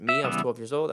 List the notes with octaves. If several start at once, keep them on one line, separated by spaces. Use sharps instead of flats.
E5
C#3 E3 G3 B3 E5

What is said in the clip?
Me, I was 12 years old.